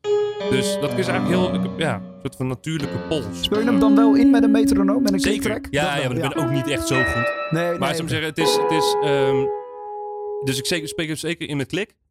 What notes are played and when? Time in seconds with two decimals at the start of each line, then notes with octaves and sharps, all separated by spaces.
0.05 G#4
0.40 G3
0.88 B2
1.06 G2
1.26 F#2
2.80 F2
3.54 C#4
6.35 E4
6.92 D5 E6 A#6 D#7
8.40 G#4 B4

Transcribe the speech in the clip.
Dus dat is eigenlijk heel, ik, ja, soort van natuurlijke pols. Speel je hem dan wel in met een metronoom, met een clicktrack? Ja, ja, maar ik ben ook niet echt zo goed. Nee, Maar nee, zeggen, het is, het is ehm, dus ik zeker, spreek hem zeker in met klik.